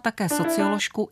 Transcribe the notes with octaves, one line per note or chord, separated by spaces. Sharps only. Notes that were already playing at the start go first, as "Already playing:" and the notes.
D4
E4
D4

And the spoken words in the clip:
také socioložku